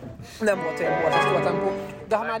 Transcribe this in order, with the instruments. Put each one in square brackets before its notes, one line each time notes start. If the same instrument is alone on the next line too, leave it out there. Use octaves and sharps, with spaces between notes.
[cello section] D3 B3 D4
[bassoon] E2 [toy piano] C#5 E5 F#5
[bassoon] G3 [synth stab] G#4 G#5 [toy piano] C#6 D6